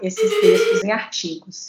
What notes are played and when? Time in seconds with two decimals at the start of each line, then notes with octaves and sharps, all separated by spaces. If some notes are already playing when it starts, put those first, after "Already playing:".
0.17 A4
0.29 G#4
0.42 A4
0.54 A#4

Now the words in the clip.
esses textos em artigos.